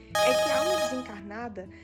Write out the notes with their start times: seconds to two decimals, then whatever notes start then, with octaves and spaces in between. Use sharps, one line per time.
0.15 D#5 G#5